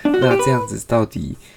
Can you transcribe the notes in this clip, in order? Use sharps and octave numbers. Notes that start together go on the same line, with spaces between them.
D4
F#4
C5
G4
B4